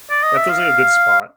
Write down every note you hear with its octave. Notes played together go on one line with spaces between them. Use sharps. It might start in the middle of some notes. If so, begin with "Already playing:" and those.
D5
D#5
E5
F5